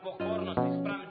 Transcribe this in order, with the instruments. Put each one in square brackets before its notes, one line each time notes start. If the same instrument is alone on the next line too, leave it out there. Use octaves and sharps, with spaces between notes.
[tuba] F#2 [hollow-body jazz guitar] F4 D#5
[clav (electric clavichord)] B2 [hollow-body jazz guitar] F3 [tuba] C#4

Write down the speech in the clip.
pokornosti sprem